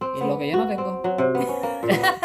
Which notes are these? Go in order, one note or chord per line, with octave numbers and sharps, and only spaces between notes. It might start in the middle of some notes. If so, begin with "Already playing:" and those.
C4
B3
F#4
C4
F#3
C3
B3
C#4
A#3
A#2
B3